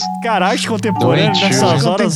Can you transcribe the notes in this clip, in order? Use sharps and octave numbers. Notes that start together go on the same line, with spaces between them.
F#3 F#5 G#5
F#3
A2
A5
D4 F#5 G#5
F#3 G5 A5
A2 G5 A5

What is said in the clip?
Cara, arte contemporânea Doentio, nessas horas.